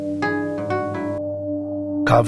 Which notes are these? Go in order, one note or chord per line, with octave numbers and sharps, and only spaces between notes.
E3 G#4
G#2
F#4
F#3 E4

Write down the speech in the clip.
K.